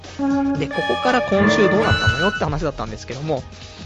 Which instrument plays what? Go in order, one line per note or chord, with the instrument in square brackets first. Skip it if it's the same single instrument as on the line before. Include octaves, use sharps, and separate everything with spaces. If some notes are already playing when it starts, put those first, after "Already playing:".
[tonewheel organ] C#4
[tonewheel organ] D5 [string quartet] G#5
[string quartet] A2 D#3
E6 F#6